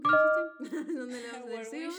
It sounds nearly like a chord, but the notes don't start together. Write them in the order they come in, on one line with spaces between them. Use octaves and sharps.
D6 F6 D#5